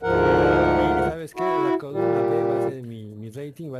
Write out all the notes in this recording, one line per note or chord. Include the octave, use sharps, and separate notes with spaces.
D2 G#2 F3 A#4 F#5
E4 F#4
A#2 G3